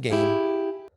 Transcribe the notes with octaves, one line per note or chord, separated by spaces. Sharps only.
E4 G4 G#4 F5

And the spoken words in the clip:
game